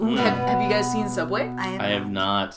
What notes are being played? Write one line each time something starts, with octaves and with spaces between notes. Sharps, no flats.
B2 B3 B4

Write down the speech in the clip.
Ooh, have, have you guys seen Subway? I am, I have not.